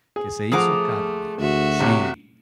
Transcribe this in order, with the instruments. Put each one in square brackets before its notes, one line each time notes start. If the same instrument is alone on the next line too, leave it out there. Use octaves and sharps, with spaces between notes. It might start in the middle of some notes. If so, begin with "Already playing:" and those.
[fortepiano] G#4
[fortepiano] F3 F#5 [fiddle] A3 [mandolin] G#4 A#5 D6
[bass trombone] D2 [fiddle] F#4 E5
[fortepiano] A1 C3 C#5